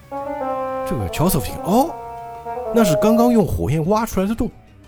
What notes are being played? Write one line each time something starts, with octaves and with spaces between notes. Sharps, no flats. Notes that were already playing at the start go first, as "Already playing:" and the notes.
C#4
D4
C4
B3
A3
A#3
B3
B3
C#4
C4
B3
A#3
A#3
B3
A3
G#3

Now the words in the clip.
这个乔瑟夫一看，哦，那是刚刚用火焰挖出来的洞，